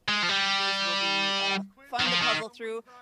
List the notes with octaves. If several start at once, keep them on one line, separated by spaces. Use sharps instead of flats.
G#3
F3
G3
D#3
F3
D#3